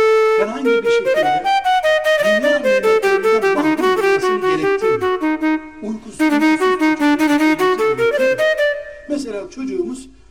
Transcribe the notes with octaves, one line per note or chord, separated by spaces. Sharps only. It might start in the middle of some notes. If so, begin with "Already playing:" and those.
Already playing: A4
A#4
A#4
C5
D#5
F#5
G5
F#5
D#5
D#5
D5
D#5
D5
C5
A4
G4
A4
G4
D4
D#4
D#4
F#4
A4
G4
F#4
F#4
G4
A4
F#4
D#4
D#4
D#4
D4
D#4
F#4
D#4
D4
D#4
D4
D#4
F#4
A4
A#4
D5
C5
D#5
D5